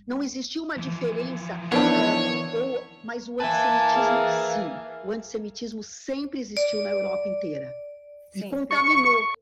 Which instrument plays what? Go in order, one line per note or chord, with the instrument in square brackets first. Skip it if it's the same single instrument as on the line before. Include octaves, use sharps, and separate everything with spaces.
[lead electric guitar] E3 F3
[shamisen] D#3 C4 D4 [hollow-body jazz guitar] B3 E4 [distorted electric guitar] C#5
[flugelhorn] A#3 [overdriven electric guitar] B4 E5 [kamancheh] G#5 [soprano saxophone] A5
[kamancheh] G#4 F5
[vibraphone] D5
[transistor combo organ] C#6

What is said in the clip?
não existia uma diferença, uh, ou, mas o antissemitismo, sim, o antissemitismo sempre existiu na Europa inteira. Sim, e contaminou. Verdade.